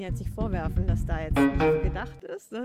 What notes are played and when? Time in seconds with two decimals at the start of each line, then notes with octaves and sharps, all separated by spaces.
0.09 A#2
0.25 G#2
0.41 F#2
0.52 G#2
0.65 F#2
0.76 F#2
0.88 G#2
1.00 C#3
1.11 C#3
1.31 A#2
1.36 C#3
1.54 C#3
1.60 D#3
1.83 C#3